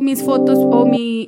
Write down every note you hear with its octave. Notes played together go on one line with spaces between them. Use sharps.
D3 G3 C4 D4 G4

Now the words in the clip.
mis fotos o mi,